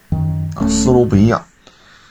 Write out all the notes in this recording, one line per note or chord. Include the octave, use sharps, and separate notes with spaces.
F#2 D#3
D#1 A3 C#4
A1 G#2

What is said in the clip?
啊，思路不一样。